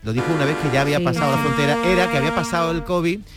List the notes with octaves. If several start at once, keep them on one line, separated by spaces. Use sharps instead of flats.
B2 D3 G3 G#3 F4 F#4
A#3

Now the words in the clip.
lo dijo una vez que ya había Sí, pasado sí. la frontera, era que había pasado el COVID